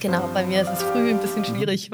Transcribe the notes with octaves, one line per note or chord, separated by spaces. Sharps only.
G2 F3 C4 C5
D5
F5
G4
G4